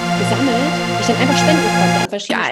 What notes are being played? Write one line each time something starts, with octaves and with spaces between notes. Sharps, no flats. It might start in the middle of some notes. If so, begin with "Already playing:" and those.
Already playing: A#2 F3 F5
G#5